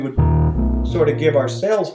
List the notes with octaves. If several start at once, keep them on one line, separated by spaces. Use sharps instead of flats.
D#2 A#2 D#3
B1 A3
A#2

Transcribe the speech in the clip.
would sort of give our sales